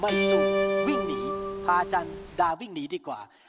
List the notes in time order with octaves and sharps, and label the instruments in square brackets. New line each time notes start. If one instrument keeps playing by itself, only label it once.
[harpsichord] G3 [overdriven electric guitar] D5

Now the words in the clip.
ไม่สู้วิ่งหนีพาอาจารย์ดาวิ่งหนีดีกว่า